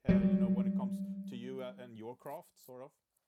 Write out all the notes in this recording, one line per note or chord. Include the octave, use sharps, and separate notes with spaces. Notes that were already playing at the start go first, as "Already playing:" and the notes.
F#3 G3